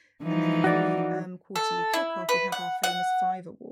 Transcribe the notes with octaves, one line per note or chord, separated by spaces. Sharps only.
E3 F3 D#4
F#4 D5
A4
E4
B4
F#5
F#5